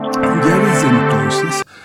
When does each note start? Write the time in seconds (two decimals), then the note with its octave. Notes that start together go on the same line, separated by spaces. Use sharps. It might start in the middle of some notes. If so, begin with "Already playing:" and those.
Already playing: D3 A3 C4
0.26 A4
1.00 G4